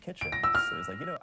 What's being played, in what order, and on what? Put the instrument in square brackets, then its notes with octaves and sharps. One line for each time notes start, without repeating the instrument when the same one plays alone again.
[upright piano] D7
A#6
E6
F6